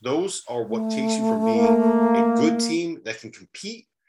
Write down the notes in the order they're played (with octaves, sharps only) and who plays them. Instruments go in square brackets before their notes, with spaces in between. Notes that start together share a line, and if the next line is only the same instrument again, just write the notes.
[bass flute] A3
[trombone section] A#3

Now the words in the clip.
Those are what takes you from being a good team that can compete